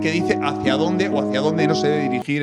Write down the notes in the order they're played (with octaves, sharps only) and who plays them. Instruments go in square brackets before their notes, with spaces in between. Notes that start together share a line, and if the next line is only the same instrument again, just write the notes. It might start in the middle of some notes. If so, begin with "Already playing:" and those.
Already playing: [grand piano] G#2
F#4
G#2
G#3
F#4
F#4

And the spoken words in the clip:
que dice hacia dónde o hacia dónde no se debe dirigir